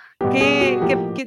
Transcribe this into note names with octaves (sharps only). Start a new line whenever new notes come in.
B2 G3 B3 G4
G#4
F#4
A2 F3 A#3 G4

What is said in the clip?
¿Qué,